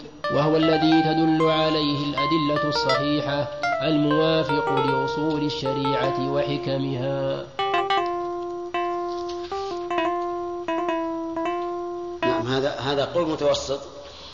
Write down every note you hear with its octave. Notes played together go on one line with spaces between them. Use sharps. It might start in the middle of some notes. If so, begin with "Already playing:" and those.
D5
E5
G5
F5
G5
C6
C6
D5
A#4
E5
D5
F5
E5
C5
A#4
G4
A4
A#4
A4
A4
F4
G4
F4
G4
G4
F4
F4
G4
F4
F4
E4
F4
E4
F4
E4
E4
F4
E4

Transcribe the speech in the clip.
وهو الذي تدل عليه الأدلة الصحيحة الموافق لأصول الشريعة وحكمها. نعم هذا هذا قول متوسط